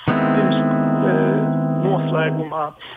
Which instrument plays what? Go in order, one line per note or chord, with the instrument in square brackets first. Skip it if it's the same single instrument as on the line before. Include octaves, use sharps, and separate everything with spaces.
[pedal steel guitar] D#3 G#3 B3 C4 E4